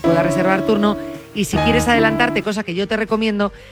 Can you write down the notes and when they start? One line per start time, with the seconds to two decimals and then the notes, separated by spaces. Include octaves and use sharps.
0.04 D3 C#4 E4
1.53 D#2 D#3 D#5 G#5
1.94 D3 E4